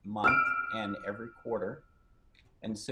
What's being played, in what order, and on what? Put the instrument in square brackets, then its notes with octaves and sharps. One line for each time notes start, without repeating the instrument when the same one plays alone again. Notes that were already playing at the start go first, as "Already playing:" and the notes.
[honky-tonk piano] E6 F6 D7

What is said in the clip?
month and every quarter, and so